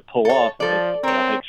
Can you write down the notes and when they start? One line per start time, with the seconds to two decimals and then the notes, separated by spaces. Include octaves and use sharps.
0.25 A4 C#5
0.60 F3 A4 D5
1.03 C4 A#4 C#5